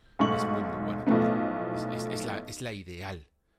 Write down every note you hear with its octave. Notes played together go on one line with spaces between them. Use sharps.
B1 G#2 A3 C#6 F#7
B1 A2 F3 A3 B3